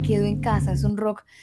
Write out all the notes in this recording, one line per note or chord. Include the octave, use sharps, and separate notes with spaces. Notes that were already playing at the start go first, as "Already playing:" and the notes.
Already playing: G#1 G2 D3 A#3 C4
C#2 C#3